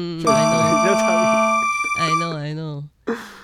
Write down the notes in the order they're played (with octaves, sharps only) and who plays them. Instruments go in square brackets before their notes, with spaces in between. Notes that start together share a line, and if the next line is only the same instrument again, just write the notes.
[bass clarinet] A3 [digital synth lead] D6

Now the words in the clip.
所以可能很像苍蝇。I know, I know。